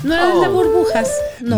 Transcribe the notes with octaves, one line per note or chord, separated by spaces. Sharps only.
F4
F4
G4
A4
E5
C5
D5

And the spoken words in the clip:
No era el de Oh. burbujas. No.